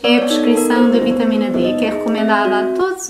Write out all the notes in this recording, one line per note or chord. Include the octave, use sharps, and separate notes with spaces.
B3 D5
C#5
D#4 A4
A4
B3 A#4
C5
B3
C5
B3
B3
D#4 D#5
G#4
C4 E5
F#4